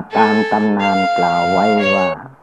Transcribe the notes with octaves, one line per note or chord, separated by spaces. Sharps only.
A4 G#5
F5
C#5